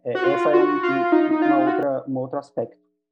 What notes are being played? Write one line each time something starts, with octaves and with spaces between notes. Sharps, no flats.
F#4
F4
F#4
F4
D#4
D#4
F4
F#4